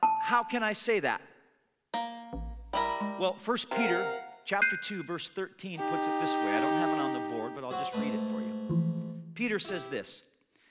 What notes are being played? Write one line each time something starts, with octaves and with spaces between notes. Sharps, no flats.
A5
A#3
A1
G3 E4 A#4
G#3
C3 A#4 F5 F#5
F#6 G6 C7 D#7
D#4 G4
F#3 C4 F#4
G#2 A3 B4
E3 F3
E4 G4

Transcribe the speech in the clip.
how can I say that? Well, 1 Peter chapter 2 verse 13 puts it this way. I don't have it on the board, but I'll just read it for you. Peter says this: